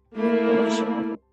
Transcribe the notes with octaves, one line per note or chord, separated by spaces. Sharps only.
A3 A#3 E4